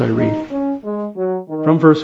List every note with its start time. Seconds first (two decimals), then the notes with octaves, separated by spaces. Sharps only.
0.17 D#4
0.50 C#4
0.83 G#3
1.15 F#3
1.48 D#3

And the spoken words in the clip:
I read. From verse